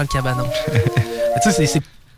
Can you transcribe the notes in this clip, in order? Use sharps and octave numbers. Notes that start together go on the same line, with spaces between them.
C#6
F#5
D4
D#5
A#4
F4
A#3
D5
F5
A#4
C#4